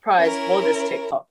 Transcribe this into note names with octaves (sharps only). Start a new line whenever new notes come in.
C#4 E4 A#4